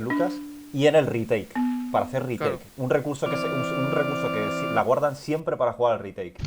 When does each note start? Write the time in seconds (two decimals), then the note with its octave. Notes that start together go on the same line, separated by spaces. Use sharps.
0.10 D4
1.55 B3
3.26 E3 C4 D5 D6 F6